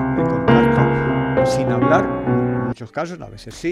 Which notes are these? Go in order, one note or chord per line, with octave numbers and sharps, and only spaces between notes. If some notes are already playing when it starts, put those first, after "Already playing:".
Already playing: C#2 C3
E3
C#2 A#3
C#2
C3
B1 C4
B2
C#4
B1
B2